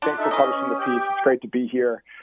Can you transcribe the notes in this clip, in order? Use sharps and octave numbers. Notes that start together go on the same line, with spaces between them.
D4 F4
D#4 A4 E5
C#4 B4 D#5
G4 G5